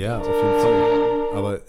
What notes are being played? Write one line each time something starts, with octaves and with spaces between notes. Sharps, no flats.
D4 A#4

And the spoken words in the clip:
ja, auf jeden Fall. werden. Aber